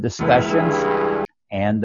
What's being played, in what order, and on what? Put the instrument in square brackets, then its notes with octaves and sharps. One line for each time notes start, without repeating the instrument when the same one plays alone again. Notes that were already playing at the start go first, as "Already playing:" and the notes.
[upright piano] E1 C#2 B4 [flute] E4
[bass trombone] G2 [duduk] G#4